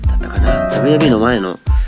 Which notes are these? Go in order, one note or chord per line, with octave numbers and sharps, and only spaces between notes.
F4
F#3 C#4 D#5 E5 G5 E6
C#3 F#4 A#4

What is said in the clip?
ったかな WW の前の、